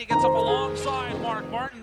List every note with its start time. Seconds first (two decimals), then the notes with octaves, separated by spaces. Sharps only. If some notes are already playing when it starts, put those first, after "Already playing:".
0.10 F1 F2 D#3 A#5
0.23 C5
0.35 A#4
0.48 G#4
1.09 F1 F2 D#3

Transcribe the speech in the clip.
He gets up alongside Mark Martin.